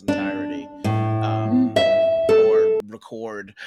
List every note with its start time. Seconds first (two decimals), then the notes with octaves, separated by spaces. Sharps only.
0.08 D4
0.84 A2
1.76 E5
2.29 A4